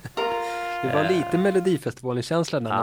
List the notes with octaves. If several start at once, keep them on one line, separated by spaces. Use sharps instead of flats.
F4 A#4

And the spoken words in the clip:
Det var Eh. lite Melodifestivalen-känsla när, Ja.